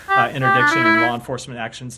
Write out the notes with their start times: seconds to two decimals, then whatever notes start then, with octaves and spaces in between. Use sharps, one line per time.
0.10 G4
0.43 G4
0.59 D4
0.71 E4
0.84 E4
0.96 E4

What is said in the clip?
uh, interdiction, and law enforcement actions.